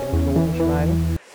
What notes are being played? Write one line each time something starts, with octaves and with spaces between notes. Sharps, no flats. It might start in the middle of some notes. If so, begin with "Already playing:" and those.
Already playing: C#4
E2
E3
E3